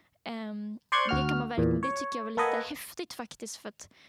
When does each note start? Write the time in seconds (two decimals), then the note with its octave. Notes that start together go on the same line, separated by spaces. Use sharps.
0.92 C5 D5 C6 C#6 F#6 G#6
1.09 D2 F#4 F6
1.58 E2 A#2
1.83 C#5
2.37 A#3 A4 B4 D#5 F#5 G#5